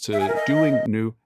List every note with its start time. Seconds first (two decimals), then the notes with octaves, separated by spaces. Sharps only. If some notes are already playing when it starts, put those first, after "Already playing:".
0.13 E5
0.20 G#5
0.28 A#4
0.36 D#5